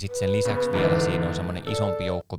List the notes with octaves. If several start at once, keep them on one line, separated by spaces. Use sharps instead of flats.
B4
C#3 B3
E2 G#2 D3
A4 D5